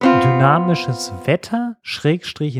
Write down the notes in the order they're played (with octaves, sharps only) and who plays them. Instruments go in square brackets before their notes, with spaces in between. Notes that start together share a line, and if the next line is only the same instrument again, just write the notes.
[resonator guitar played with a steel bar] B3 C4 F4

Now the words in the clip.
dynamisches Wetter, Schrägstrich